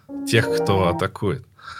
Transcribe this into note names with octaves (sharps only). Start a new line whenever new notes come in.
C#4
C#4
E3 A#4 D5
E3 E5 G5
E4 G5 A#5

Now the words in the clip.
тех, кто атакует.